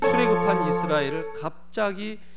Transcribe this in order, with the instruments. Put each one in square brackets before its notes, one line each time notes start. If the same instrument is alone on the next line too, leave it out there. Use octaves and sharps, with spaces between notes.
[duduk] F3 [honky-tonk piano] A4 C#5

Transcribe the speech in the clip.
출애굽한 이스라엘을 갑자기